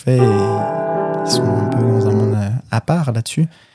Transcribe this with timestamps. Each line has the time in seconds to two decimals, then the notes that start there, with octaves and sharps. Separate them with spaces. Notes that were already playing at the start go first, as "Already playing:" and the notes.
0.19 D3 G4
0.28 E3
0.38 D3
0.48 E3
0.56 D3 G3
0.68 E3
0.78 D3
0.87 E3
0.94 D3 G3
1.07 E3
1.17 D3
1.26 E3
1.32 B2 D3
1.46 E3
1.56 D3
1.69 C3 C4
2.07 A3